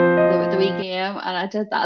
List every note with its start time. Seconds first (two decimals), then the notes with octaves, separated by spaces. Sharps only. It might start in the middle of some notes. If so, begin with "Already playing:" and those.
Already playing: F3 C4 C5
0.17 D#5